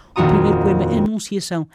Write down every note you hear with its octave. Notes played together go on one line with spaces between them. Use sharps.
D#1 F2 D4 F#4 A#5 D#6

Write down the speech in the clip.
o primeiro poema Anunciação.